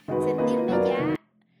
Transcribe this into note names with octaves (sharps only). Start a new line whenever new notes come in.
D#3 G#3 D#4 F#4 B4
A#3 F4 B4 D#5
F#3 B3 F4 A#4 D5
D#3